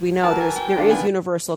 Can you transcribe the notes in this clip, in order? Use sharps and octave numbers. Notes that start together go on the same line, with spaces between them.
E3 F#3 A#4 A5
G#5
G5
D#3 D4 F4
B3 G#5